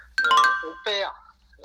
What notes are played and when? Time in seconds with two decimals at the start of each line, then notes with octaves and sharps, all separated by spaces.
0.18 G6
0.24 F6
0.31 C6
0.37 D6
0.44 G6